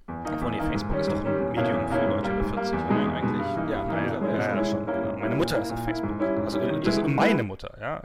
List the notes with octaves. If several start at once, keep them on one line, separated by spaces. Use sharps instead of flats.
E2
D#3 A#3 D#4
E2
D#3 A#3 D#4
G#2
D#3 G3 C#4
G#2
D#3 G3 C#4
E2
B2 A#3 C#4 E4
E2
B2 A#3 C#4 E4
G#2
G3 A#3
G#2
G3 A#3
E2
B2 G#3 D#4
E2
B2 G#3 D#4
G2
E3 A#3 D#4
G2
E3 A#3 D#4
B2
G#3 C#4 E4
B2
G#3 C#4 E4
G#2
G3 A#3 C#4 E4
G#2
G3 A#3 C#4 E4
A#2
A#3 E4
A#2
A#3 E4
G#2
G3 C#4 E4
G#2
G3 C#4 E4
D#3
G#3 B3 E4
D#3
G#3 B3 E4